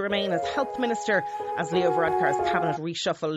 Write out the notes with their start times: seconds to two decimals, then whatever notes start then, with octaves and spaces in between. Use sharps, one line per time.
0.09 A#4 C#5 D#5
0.31 F5
0.43 G#4 B4
0.53 G#5
0.74 G#5
1.40 G#4 B4
1.73 F#4 A#4
2.06 F#4
2.39 F4 G#4